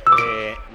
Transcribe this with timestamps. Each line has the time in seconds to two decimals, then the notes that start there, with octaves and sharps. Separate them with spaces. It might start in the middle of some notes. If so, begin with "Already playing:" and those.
0.07 E6
0.12 D6
0.18 D7